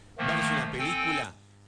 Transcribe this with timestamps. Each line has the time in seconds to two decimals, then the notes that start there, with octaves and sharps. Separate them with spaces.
0.18 D#3 F3 A3 A#3
0.78 C4 A4 G5 G#5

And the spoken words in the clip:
verse una película,